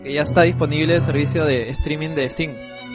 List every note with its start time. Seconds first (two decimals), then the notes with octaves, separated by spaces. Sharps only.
0.18 F1 B2
0.84 G2 C3